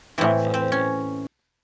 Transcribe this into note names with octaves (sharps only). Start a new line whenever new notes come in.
A2 E3 C4
C4
C#4